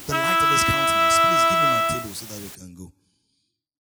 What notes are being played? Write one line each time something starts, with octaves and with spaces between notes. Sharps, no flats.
E4 E5